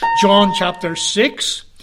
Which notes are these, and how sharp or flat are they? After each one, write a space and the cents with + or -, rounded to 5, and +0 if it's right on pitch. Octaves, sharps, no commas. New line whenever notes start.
A#5 -30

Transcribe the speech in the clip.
John chapter 6